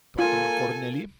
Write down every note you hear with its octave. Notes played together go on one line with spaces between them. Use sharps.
A#3 F4 A4 G#5